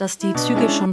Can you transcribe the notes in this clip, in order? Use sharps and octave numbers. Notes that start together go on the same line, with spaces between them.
E4
B2 D4
G#3 C#4 E4